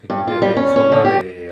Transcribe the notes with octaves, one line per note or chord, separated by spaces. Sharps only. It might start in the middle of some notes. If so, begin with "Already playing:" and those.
G2
F4
G3
C#4
C#4
D3
G4